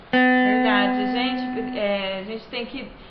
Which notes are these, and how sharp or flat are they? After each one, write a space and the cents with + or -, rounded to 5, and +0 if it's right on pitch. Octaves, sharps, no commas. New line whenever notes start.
B3 +40